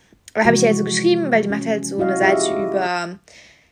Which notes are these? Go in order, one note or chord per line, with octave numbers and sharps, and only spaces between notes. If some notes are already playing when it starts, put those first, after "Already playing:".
C3 E3 F3 G#3 F#4
C#4
E4 F#4 D#5 F5
E4 F4 G4 G#4 D#5 E5